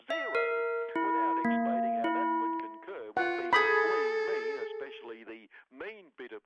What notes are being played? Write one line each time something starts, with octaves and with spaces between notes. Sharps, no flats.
E5
A#4
E4
A#3
E4
F4 F#5
G#4 A4 B5 D#6 G6